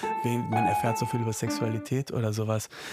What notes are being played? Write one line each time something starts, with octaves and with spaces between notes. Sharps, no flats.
A4
F#5 G#5
A4
D4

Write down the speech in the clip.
man erfährt so viel über Sexualität oder sowas.